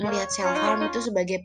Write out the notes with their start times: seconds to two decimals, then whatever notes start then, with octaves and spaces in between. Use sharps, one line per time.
0.03 G#3
0.08 A#3 C#5
0.44 C#4 F4
0.55 D#4
0.67 C#4
0.80 C#4 D#4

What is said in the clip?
melihat self-harm itu sebagai